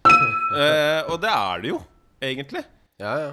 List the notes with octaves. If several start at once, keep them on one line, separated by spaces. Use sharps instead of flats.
E6 D#7